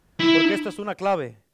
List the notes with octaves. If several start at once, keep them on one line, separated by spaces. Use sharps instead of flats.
E4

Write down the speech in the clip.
porque esto es una clave.